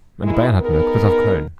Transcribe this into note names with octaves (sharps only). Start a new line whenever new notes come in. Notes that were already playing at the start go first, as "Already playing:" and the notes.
D#3 G#3 E4
B3 D#4 G#4 A#4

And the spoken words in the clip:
Die Bayern hatten wir, bis auf Köln.